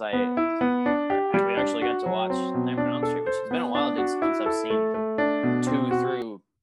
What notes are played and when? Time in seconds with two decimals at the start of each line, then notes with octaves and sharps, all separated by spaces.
0.13 B3
0.37 E4
0.61 B3
0.86 D4
1.10 G4
1.34 G3
1.57 D4
1.82 F#4
2.06 F#3
2.30 C4
2.54 B2
2.77 D4
3.03 A4
3.26 C5
3.51 B3
3.75 D4
3.98 F#4
4.22 E4
4.46 A4
4.70 A3
4.94 A3
5.18 D4
5.43 B2
5.67 C4
5.91 F#4